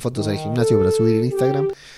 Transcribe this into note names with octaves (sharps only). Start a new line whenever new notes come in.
D#3
A4
G4